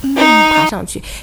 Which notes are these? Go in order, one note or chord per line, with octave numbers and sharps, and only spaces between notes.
D#4